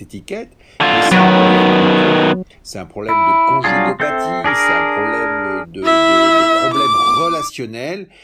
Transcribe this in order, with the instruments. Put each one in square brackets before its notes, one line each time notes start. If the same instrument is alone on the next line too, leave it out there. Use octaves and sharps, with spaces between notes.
[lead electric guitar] D3 F4
[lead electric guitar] D#3 B3 [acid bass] F#3
[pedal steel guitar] E4
F#3 G3 D4 F4 G#4
C4 A4 E5 G6
D4 G#4 A#4 D6
[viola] E4 E5
D6